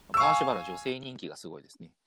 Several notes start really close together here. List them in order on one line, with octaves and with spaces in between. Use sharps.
E6 C#6 F5 G#5